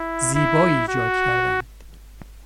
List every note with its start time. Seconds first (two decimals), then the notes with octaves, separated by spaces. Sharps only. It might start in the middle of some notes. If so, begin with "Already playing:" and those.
Already playing: E4
0.34 E4
0.88 F#4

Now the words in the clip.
زیبایی ایجاد کردند.